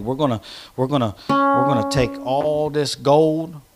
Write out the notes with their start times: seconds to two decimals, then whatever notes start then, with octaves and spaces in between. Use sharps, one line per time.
1.29 C#4